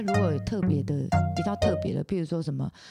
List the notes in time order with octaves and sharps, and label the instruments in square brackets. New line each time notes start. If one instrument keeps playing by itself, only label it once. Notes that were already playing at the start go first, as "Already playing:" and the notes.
[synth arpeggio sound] F5
G#2 F#3 D#5
G#2 F#3
F#2 D#3 F#3 F5
F5
F#2 D#3 F#3 D#5